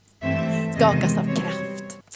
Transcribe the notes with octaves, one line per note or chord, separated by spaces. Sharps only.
G2 E3 A3 C4 E5
E2 C3 D#3 G#3 C4 D#5
B2 G3 C4 C#5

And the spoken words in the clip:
Skakas av kraft.